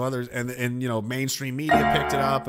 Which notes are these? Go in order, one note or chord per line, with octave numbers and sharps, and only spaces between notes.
D2 F5 A#6